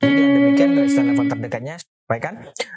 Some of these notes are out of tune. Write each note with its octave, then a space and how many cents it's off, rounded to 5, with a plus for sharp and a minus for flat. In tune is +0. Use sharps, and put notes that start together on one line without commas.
C#4 +20